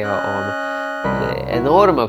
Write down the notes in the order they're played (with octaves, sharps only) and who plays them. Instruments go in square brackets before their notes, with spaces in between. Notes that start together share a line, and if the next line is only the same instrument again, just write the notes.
[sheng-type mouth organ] C#4 D#5 F#6
[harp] C2 B5 B6
[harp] E4 [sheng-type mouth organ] F#4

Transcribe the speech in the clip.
jag om det enorma